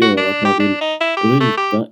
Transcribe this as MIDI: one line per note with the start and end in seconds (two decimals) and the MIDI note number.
0.02 0.12 66
0.18 0.41 62
0.45 0.56 67
0.60 0.77 62
0.81 0.94 63
1.01 1.14 64
1.17 1.39 67
1.40 1.54 57
1.57 1.75 67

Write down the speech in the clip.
gör att man vill bryta